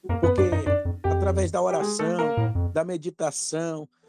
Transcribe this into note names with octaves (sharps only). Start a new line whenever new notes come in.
F2 A#3 A#4
F#2 B3 B4
F#2 D4 D5
F#2 D#4 D#5
F#2 D4 D5
F2
F2 G4
G4
G#3 G#4
A3 A4
A#3 A#4
A2
F2